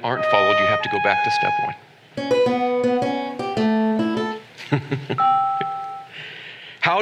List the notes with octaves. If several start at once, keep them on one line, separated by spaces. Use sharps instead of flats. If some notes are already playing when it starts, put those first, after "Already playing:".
D#5
G#5
C#4
B4
B3
B3
C#4
G4
A3
E4
A4
G5 E6